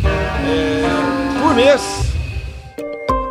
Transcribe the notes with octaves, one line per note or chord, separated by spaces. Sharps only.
D#3 F#3 G3 A#3 D5
A3 C#4 G#6
F3 A#3 D4 F4 D#5
G3 B3